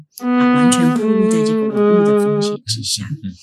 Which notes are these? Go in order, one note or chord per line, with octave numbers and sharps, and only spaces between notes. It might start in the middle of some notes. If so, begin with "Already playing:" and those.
B3
A3
G#3